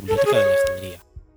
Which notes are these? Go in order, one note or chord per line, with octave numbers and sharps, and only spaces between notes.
A4
C#5
G#4
C#5